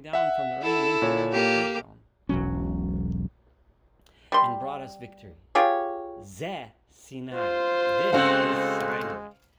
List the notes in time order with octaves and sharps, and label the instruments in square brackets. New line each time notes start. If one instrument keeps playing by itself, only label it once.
[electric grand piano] E5 F#5
[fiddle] E4 A4
[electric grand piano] A#2 C#5
[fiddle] A#3 G4
[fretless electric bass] E1 B1 F#3 C#4
[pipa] G3 C6
F4 G4 G#4 C#5
[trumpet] F4 [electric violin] C5
[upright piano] C#3 F5 [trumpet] G#3 [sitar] A3 C4 F#4